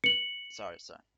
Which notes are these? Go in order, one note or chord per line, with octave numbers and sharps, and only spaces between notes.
C#7 F#7